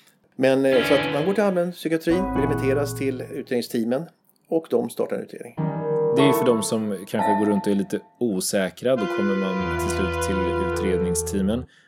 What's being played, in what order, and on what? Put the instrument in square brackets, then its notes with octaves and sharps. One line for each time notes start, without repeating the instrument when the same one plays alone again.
[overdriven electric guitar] D3 C#4 [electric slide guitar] D4 E4 B4
[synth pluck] G#1 C4 C#5 F#5 B5 D#6
A#2 E3 E4 G#4 C#6 F#6
[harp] D#3 G3 C#4
[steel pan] E4 A4 C#6
[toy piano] E5 F5 A5
[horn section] F4 B4
[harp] E2 D7
F#4 G4 A4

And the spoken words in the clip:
Men eh, så att man går till allmänpsykiatrin, remitteras till utredningsteamen och de startar en utredning. Det är ju för de som kanske går runt och är lite osäkra, då kommer man till slut till utredningsteamen.